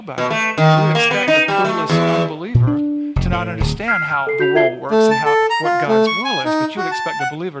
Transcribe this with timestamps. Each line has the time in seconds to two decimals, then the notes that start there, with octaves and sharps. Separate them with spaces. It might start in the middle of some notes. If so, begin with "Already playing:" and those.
0.18 B2
0.30 A3
0.58 D#3
0.77 D#3
0.95 A#3
1.11 B3
1.28 D#4
1.48 G3
1.65 A3
1.89 E2
2.54 A#2
2.67 D4
3.16 F1
3.32 A2
3.60 D1
3.88 F6 G#6 B6 C7
4.10 F6
4.27 A4 C7
4.39 F#4 G6 B6 F7
4.54 F4 A4 E5 G#6 C7 G7
4.91 A3
5.10 A5
5.25 A4
5.50 A#5
5.64 F4
5.88 A3
6.06 C#6
6.25 G#5
6.45 D#4
6.77 F#4
6.92 A5
7.20 F#5